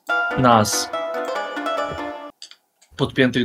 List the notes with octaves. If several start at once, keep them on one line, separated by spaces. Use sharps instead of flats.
E3 F5
B3 D4 F4
E3
B3 D4 F4
E3 E5
B3 D4 F4
C5
G#3 D5
D4 F4
E5
G#3 D5
D4 F4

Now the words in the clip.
nas podpiętych